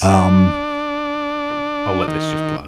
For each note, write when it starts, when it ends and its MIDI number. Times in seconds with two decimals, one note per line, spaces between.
0.09 2.06 62
2.08 2.56 51